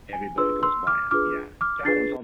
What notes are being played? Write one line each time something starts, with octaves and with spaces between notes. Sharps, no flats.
G#5
D4 F4 G#4 B4 C6 E6
C6 E6
D6 F6
D4 F4 G#4 B4 D6 F6
D6 F6
D4 F4 G#4 B4 A6 C7